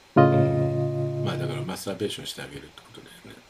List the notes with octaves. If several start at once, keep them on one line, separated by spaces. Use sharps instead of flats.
A2 C#3 F4 D#5